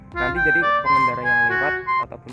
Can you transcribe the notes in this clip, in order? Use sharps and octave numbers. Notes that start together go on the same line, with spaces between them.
F4
G5
D5
C6
G#5
F#4
C6